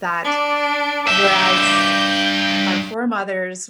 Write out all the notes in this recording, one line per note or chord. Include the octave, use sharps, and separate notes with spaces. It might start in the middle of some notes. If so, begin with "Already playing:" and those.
D4 D6
G2 E5 G6